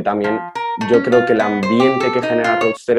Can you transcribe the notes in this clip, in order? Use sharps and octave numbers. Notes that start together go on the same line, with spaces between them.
F3
A#4
A3
C#4
F4
B3
C5
G4
A4
D#4
F4
C#5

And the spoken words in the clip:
también yo creo que el ambiente que genera Roadster